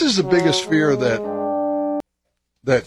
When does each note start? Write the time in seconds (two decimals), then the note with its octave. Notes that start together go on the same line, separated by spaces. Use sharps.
0.24 F#3
0.67 G#3
1.23 G2 D4 G5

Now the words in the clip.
is the biggest fear that that